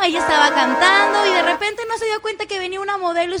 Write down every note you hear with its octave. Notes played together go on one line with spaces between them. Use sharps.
C4 D#4 E4 A#4 C5 C#5